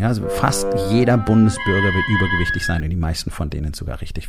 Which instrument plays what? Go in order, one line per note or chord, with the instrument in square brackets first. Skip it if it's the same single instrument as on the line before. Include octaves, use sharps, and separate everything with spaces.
[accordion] G2
C4
[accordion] B5 C6 [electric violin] G#6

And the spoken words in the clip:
Ja, also fast jeder Bundesbürger wird übergewichtig sein und die meisten von denen sogar richtig